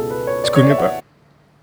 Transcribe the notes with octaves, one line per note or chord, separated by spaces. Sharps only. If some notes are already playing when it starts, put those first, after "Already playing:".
Already playing: C#2 B2 G#4 A4
B4
C#5
D5
C#5
D5
E5
F#5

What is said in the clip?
Tu connais pas?